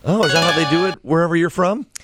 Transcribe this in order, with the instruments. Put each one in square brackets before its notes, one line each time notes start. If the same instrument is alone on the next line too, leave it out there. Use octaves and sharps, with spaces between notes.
[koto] F#5
C#5
G#5
D5
G#5